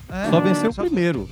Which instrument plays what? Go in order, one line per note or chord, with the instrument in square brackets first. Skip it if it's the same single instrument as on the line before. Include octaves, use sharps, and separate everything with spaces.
[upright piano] D3 F#3 A#3 D#4 [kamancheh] D4